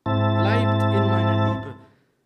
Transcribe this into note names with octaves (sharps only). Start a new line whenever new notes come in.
G#2 C4 E4 A5